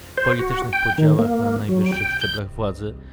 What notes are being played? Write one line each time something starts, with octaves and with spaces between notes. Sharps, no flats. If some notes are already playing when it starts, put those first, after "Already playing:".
C5
F#4
G5
D#3
A#3
F#3
G5
G6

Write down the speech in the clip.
politycznych podziałach na najwyższych szczeblach władzy,